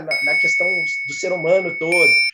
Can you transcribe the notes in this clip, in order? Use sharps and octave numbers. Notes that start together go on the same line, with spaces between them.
C#7
D7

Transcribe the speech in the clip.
Na, na questão do ser humano todo.